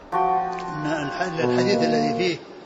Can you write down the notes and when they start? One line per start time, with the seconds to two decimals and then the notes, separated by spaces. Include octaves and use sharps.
0.12 F3 F#4 G5
1.40 B2
1.73 A#3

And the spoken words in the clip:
أن الحديث الذي فيه